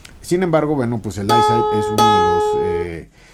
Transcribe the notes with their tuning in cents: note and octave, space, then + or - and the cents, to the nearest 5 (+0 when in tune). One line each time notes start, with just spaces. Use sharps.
G#4 +40
G#4 +30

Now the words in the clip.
Sin embargo, bueno, pues el EyeSight es uno de los, eh,